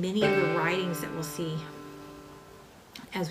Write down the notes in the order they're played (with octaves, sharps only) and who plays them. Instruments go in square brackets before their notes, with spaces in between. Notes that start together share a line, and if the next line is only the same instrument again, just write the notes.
[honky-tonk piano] D3 D4 G4 G6 C#7 E7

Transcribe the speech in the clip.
many of the writings that we'll see as